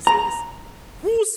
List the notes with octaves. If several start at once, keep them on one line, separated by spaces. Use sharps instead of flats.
A#5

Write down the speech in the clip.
says, Whose